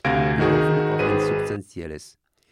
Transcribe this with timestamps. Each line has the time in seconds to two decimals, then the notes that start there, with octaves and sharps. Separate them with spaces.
0.04 D2 C3 F5 G#6 A#6 D7
0.39 D#3 D#4 F#4 G#4
0.99 G#1 G#4 B4 C5 D#7